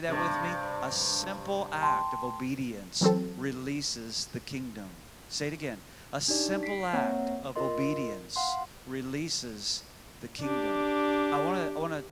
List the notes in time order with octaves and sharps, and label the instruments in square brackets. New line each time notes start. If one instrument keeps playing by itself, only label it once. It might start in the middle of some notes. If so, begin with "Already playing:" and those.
[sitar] G2 C3
[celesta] G5 A5 C6
[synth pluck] E3 F#3 C4 A4
[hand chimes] D4 D#4 G4 D5
B6 C7 D7
A#3 C4 C#5 E5 F#5 A#5
F4 A#4 D#5 C6
F5 F#5 C6
[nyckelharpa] D4 G4